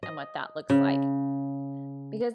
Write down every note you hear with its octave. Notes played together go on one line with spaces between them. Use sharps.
D#5
C#3